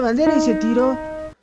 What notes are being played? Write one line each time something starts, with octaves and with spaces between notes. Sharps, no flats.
D#4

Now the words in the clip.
bandera y se tiró.